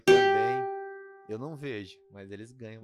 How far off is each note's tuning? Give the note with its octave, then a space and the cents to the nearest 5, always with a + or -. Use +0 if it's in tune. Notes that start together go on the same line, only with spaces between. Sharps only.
G4 +0